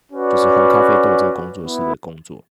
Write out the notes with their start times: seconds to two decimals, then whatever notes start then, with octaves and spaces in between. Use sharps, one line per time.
0.12 C#4 F#4 B4 D5
1.63 B3 E4